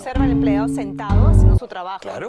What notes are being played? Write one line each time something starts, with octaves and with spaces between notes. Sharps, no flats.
D3 C#4
F#1 G#2